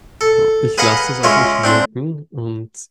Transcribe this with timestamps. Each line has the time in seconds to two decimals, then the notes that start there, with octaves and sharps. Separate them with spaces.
0.21 A4
0.78 G#4 B4 D#5 F5 F#5 A#5
1.23 G#3 C#4 F4 C#5 E5
1.64 C4 D4 C5